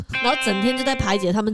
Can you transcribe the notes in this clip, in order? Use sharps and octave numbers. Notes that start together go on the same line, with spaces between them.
C5 G5